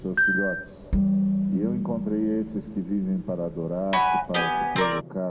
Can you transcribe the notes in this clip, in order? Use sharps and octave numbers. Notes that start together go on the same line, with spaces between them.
G6
E3 G3
F#4 G#5 B5
B3 G4 G#5
C4 A#4 D5